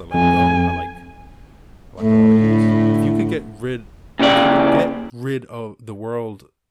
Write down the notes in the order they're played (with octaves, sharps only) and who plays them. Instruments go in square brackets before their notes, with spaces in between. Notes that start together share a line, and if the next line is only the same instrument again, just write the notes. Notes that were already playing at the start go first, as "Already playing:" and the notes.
[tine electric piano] F2 [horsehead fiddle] G#5
[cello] A2 [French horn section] A3
[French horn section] D3 E4
[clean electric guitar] A#2 C#3 G4 D5